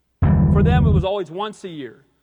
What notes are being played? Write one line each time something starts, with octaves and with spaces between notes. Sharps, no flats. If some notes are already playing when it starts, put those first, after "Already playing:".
F#1 D#2 E3 G3